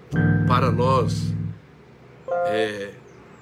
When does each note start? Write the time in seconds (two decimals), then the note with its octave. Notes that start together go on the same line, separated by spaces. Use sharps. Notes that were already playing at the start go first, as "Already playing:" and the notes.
0.12 C2 G#2 D3 E3 A#3 G6
2.28 C5 F5